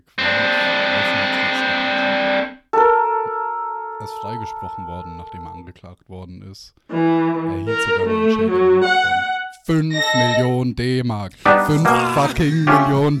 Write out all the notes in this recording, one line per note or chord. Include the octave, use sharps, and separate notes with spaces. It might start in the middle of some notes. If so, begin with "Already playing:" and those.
C4 D4
A4 A#4
E3
A#4
A3
F#3
F#5
A4 D#5 A#6
G3 B3 D4 D#4 B4
B2 A#3
A3 C#4 F4 G4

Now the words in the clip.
Quandt Waffen in Kriegsgebiete. Er ist freigesprochen worden, nachdem er angeklagt worden ist. Er erhielt sogar eine Entschädigung von 5 Millionen D-Mark. 5 fucking Millionen